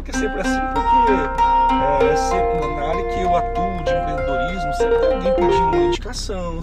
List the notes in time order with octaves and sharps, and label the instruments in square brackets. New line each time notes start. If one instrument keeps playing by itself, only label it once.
[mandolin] C4
C4
A#4
C4
A#4
C4
[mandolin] C4 [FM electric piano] A#4
[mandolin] F4
F4
F4
F4
F4
[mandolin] C4 [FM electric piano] C5
[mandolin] F5
F5
[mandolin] C4 [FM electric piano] A#4
[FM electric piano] A#4
C5
[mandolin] C4
[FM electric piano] C5
[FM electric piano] F4 [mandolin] A#4
[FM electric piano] G4
[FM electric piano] F4 [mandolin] A#4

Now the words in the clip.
que é sempre assim porque é, sempre, na área que eu atuo de empreendedorismo, sempre tem alguém pedindo uma indicação,